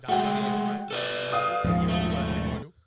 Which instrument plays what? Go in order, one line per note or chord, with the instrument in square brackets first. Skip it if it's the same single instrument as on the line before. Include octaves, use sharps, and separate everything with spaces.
[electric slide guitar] G#3 A3 [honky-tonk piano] F#4 G5
[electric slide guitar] A4 B4 D5
[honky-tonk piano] F5 D#6
[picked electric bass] D#1 G#2 F3
[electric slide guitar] A3